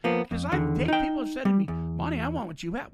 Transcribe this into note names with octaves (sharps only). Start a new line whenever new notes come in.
F3 A#3 B3
F2
E2 D3 D#3
D#4 G5
G3
E2